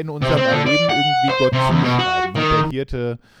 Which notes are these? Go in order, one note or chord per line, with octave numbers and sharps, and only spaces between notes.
C3
C4
D3
D5
F#5
C5
C3
E2
B2
F#4
D#3